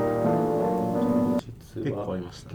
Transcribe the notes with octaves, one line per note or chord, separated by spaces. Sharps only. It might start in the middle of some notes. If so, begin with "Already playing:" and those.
Already playing: A#2 G3 A#3 D#4
E3 A3 D4 F4
F#3 A#3 D4 F4
A#2 F#3 B3 D4